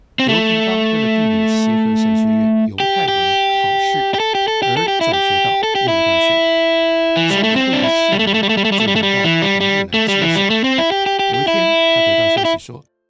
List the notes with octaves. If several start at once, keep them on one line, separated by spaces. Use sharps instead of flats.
C4
A3
G4
G4
G4
A4
G4
A4
G4
A4
G4
E4
G4
A4
G4
E4
E3
G3
A3
C4
D4
E4
G3
A3
G3
A3
G3
A3
G3
A3
G3
A3
G3
A3
G3
E3
G3
G3
A3
G3
E3
G3
A3
C4
E4
G4
G4
G4
G4
E4
G4
E4